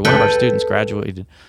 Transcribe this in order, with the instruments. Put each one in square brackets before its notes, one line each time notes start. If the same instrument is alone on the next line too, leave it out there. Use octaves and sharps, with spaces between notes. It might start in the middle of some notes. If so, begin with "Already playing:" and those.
[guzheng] A4 B4 G5 B5